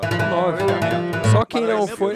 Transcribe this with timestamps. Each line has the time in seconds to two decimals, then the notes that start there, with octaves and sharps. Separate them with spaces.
0.03 E3
0.11 F3
0.19 E3
0.60 G3
0.68 F3
0.82 E3
0.91 F3
1.13 E3
1.24 A2